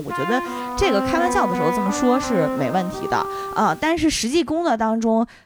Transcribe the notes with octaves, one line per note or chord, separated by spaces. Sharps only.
F4
B3
C4
B3
B3
D4
C4
D#4
G4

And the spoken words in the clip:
我觉得这个开玩笑的时候这么说是没问题的啊。但是实际工作当中，